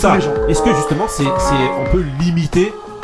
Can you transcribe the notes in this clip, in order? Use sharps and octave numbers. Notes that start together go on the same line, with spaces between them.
A2
C5
D#3
D5
F#3
C#4
C6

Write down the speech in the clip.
Est-ce que justement, c'est, on peut limiter